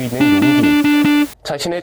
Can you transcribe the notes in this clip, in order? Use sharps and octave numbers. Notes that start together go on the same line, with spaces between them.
D4
D4
D4
D4
D4